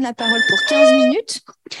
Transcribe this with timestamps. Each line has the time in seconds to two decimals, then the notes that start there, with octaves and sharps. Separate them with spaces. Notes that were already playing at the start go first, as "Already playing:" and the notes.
0.20 A6
0.70 D#5